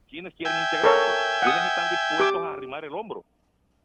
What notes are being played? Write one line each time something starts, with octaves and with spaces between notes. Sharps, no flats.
E5 G5 G#5
A4 A#4 C#5
F#5 D#6
G4 D6